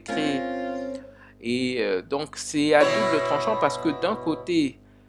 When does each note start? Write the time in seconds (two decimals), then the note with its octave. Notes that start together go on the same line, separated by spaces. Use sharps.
0.08 C4 C#4 F4 A#4
2.80 B2 E4 C#5